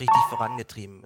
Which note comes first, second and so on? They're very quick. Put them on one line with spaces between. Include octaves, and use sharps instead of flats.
A5 C#6 A#5